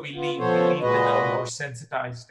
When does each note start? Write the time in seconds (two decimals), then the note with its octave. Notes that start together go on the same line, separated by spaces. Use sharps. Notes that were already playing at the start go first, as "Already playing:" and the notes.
0.14 B3 F4
0.38 F3 B3 A4 C5 C#5
0.81 A#2 G#3 F#4 B4 D#5